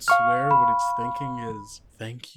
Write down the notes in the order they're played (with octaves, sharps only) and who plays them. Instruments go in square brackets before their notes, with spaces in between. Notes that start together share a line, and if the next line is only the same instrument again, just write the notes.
[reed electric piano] F5 C#6 F6
[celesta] B5